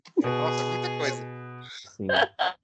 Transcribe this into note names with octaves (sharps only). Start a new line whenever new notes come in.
B2 B3 G#4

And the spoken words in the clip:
Nossa, foi muita coisa. Sim.